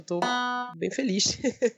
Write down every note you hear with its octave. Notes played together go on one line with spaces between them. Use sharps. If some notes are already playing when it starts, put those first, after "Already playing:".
B3